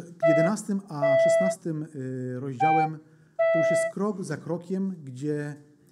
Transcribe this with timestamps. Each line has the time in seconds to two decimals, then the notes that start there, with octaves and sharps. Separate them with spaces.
0.22 E5
1.02 E5
2.60 G5
3.39 E5